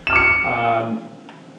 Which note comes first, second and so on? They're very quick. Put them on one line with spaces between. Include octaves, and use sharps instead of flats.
E7 F6 D6 C#7